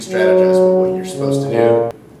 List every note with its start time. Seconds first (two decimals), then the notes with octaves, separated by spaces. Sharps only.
0.09 F#3
1.14 C#3
1.49 A#2